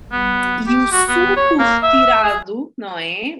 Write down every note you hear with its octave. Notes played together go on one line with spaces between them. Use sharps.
B3
G4
F#4
B3
C#5
A#3
E5
G#4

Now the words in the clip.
Uhum. E o suco retirado, não é?